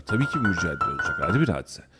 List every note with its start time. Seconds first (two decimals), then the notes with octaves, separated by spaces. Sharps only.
0.09 F6
0.21 F6
0.33 E6
0.45 F#6
0.57 F6
0.81 E6
0.99 F#6
1.05 F6
1.22 E6
1.30 F6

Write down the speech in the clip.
Tabii ki bir mücadele olacak. Ayrı bir hadise.